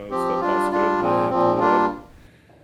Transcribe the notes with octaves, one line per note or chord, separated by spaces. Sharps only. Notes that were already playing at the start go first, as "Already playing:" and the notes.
F3 C4 G4
G3 D4 F4
G3 D4 F4
A#2 F3 C4
A#2 F3 C4
G3 A#3 D4 F4